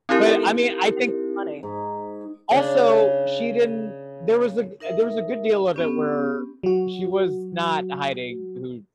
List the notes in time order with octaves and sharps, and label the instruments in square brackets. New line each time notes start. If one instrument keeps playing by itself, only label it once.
[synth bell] C4 D#4 E4 G4 A#4
[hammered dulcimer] G#2
[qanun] C#3 D4
[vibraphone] D#4 A#4 E5
B3 C#4 G4
[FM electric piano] F#3 F#4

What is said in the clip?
but I mean- I mean, I think funny. also she didn't. There was a there was a good deal of it where she was not hiding who